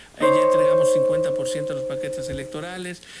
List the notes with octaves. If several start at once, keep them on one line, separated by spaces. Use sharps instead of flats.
D#4 C5 C#5